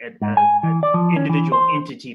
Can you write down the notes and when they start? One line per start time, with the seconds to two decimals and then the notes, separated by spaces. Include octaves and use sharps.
0.22 G#2
0.37 G#5
0.63 E3
0.83 D5
0.94 F3
1.16 C#4
1.29 E3
1.52 C5